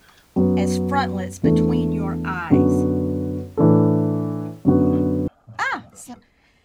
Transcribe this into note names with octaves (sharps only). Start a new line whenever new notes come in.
F#2 F#3 B3
E2 E3 A3 D4 A4
F#2 D3 B3 F#4
A2 E3 D4 A4
F#2 D3 B3 F#4